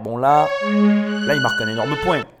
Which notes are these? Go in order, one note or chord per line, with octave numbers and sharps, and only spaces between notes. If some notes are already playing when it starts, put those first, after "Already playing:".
C#5
G#3
F#6
A4